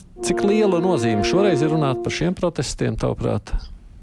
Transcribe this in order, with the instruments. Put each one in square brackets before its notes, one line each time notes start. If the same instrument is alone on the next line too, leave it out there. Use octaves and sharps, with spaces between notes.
[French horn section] A#3 F4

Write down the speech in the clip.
Cik liela nozīme šoreiz ir runāt par šiem protestiem, tavuprāt?